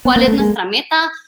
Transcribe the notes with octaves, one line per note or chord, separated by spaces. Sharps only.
B3
A#3
A3
G#3